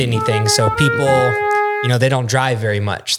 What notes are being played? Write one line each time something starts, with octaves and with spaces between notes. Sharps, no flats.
A4
G#4
G#4
A4
A#4
G#4